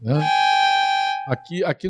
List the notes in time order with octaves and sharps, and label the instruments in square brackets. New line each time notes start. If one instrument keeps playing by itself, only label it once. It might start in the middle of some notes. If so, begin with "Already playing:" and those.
[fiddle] G5 G#5